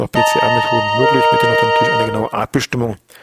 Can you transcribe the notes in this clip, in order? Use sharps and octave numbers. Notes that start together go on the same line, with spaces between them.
D#5 A5 A#5
A#4